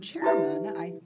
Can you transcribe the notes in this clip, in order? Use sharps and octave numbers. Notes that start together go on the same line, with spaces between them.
E4 G4 B4 E5